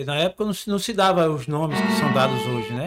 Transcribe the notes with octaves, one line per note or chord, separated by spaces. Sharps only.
A2 G3 A3 A#3 F#4 A#4
A4